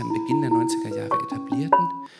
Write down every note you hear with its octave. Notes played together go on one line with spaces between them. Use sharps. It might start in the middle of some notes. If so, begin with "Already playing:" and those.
Already playing: B5
E4
E4
E4
E4
B4
C#5 C#6
C#4
C#4
C#5 B5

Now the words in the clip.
am Beginn der 90er Jahre etablierten